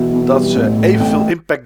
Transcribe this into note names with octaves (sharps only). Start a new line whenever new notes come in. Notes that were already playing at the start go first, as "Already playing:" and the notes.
Already playing: B1 B2 E3 E5
B1
G3
A1
A2
A1 G5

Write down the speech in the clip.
dat ze evenveel impact